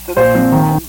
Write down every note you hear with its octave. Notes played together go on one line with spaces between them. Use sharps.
A#2 C5
F3 C4
D#3